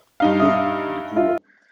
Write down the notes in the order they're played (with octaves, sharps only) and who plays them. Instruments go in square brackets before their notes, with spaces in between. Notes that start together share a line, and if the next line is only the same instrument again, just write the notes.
[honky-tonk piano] G2 D#4 F5
[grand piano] E5 D#6
F4 E5